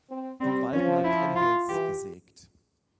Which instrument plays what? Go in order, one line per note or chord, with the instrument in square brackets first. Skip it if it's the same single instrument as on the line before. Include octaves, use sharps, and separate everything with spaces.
[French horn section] C4
[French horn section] G3 [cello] C4
[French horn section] F3 [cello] C#4
[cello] E4
F4
[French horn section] E3 [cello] G4